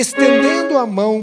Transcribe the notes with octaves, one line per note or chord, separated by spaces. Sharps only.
C#4 G#4 C#5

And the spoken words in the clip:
estendendo a mão,